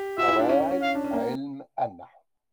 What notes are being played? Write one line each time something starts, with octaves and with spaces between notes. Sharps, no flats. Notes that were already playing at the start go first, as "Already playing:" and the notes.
Already playing: G4
F4 E5
E4
D4
C#4
C#4
C#4
F5
D4
C#4
A#3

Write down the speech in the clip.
قواعد علم النحو.